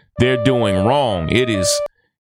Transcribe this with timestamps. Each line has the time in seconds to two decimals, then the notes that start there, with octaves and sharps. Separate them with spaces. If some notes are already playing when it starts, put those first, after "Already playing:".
0.17 D5
1.08 D#5
1.54 D5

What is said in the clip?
they're doing wrong. It is